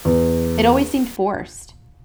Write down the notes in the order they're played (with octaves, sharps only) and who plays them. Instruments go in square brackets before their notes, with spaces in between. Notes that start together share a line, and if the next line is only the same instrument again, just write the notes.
[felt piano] E2